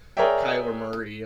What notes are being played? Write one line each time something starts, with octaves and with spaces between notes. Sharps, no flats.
G#4 A#4 C#5 D5 E5 G5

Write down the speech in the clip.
Kyler Murray.